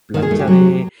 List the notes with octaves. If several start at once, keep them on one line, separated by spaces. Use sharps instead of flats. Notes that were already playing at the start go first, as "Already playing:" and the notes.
D#3
G#4
A3
G4
F#3